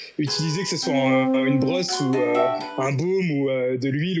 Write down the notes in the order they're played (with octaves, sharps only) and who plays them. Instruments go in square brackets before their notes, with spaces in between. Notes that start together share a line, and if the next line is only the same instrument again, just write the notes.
[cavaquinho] G#4 B4 C6
[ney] C4 [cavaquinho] G5
[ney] F#4 [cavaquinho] F#5 C6
[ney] D4 [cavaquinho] A4 D#5
[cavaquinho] F#4 G4 E5
B4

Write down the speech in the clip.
utiliser, que ce soit un- une brosse ou euh, un baume ou euh, de l'huile